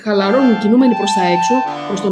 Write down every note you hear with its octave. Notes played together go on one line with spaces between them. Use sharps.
G#2 A4 F5 G5 A5
G5 A5
D3 E3 B3 E4 F4